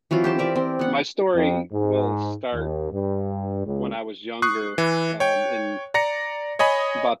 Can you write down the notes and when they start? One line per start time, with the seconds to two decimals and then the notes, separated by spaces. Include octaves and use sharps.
0.11 E3 F#3 C4 F4
0.24 G4 C5 A5
0.39 A#4 D5 E5
0.56 C4
0.79 B3 F#5
1.34 F2
1.72 G#2
2.53 D#2
2.91 G2
3.66 C#2
4.42 C#6 D#6 F#6 C7
4.78 E3
5.20 C#5 G5
5.94 D5 A#5 A#6 C#7
6.59 C#5 D#5 G#5 B5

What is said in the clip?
my story will start when I was younger, um, in about